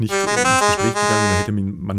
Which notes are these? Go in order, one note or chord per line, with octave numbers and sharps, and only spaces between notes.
G3
G#3
B3
C4
G#3
G3
G#3